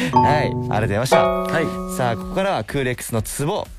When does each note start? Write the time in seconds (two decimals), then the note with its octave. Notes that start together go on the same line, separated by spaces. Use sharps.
0.13 G1 B2 A5 C#6
1.12 F#3 C5 E5 G#5 C#6 D#6